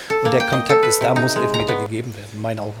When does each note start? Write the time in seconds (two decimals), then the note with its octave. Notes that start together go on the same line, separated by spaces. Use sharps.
0.10 A4
0.25 A#3
0.40 G5
0.52 D#5
0.69 A4
0.83 B4
1.01 C3
1.16 D#4
1.36 G#3
1.54 A#5
1.68 B3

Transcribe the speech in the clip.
und der Kontakt ist da, muss Elfmeter gegeben werden, in meinen Augen.